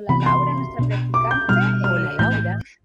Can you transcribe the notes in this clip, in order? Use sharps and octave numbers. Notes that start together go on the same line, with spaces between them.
C3 E3 B3 B5
C6
B2 B3 D4
D6
G6
B2 G3 D4 F6
F6
A2 E3 A3 G6